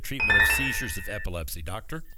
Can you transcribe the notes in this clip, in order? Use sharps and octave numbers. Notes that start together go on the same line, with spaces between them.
D#7
A6
A#6
E7